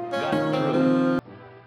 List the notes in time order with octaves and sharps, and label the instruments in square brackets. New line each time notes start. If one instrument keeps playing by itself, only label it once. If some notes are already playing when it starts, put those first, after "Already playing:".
Already playing: [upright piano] F4
[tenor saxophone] C#4
[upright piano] D#3 [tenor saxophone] C#4
[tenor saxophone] C4
[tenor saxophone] F3 [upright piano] C4